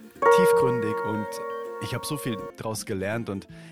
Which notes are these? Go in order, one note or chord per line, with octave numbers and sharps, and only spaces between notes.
A#4 C#5